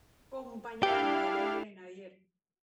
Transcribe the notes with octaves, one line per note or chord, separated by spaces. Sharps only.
D4 E4 G4 F5